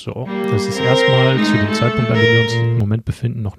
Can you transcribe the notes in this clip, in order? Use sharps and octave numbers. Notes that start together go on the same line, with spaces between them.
G3 A#3
C4 A#4
G#3 A3 D#4
A3 A4
A#4
A#2